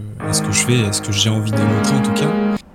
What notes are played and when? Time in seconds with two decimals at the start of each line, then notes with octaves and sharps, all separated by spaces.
0.20 G#1 G#2 D#3
1.53 D#2 C#3 C#4
1.61 A#3
1.70 G#3
1.78 A#3
2.19 G#3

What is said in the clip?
à ce que je fais, à ce que j'ai envie de montrer en tout cas.